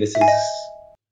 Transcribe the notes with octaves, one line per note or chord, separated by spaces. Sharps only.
E5
G#5
D#5